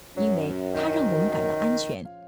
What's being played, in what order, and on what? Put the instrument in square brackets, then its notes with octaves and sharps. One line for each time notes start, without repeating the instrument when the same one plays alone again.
[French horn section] F#2 [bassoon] F#3
[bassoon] D#3